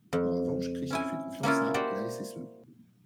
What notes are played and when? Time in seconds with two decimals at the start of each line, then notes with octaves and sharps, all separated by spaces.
0.13 F2
0.91 C#4 E4 G#5
1.43 A#3 C#4 E4 F4
1.74 F#4 G4 C5 D5 G5